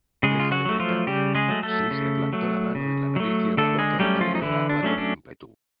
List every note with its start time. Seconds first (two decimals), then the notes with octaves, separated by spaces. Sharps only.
0.23 C#3 G#3 G#4
0.40 F4
0.51 F#3 F#4
0.65 F#3 A3
0.80 F3 F4
1.07 C#3 G3 G4
1.35 G#3 G#4
1.49 F#3 A3
1.63 A3 A4
1.91 C#3
2.33 F#3 A3
2.75 C#3
3.16 F#3 A3
3.57 D3 A3 A4
3.79 G#3 G#4
3.99 F#3 G3 A3 C#4 G4
4.21 F3 F4
4.35 D#4
4.41 D3 E3 E4
4.69 D4
4.83 F#3 A3 C#4
4.98 D4